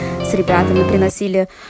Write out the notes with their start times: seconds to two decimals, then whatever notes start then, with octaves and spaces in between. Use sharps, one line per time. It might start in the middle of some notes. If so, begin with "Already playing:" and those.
Already playing: E2 C3 F3
0.20 D5
0.48 F#2 D#3 G#3 C#5
0.76 C5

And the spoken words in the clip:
с ребятами, приносили